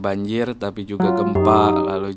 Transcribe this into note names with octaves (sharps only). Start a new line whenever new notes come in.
F#3 F4
F#2 D#4 G4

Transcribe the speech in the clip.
banjir tapi juga gempa lalu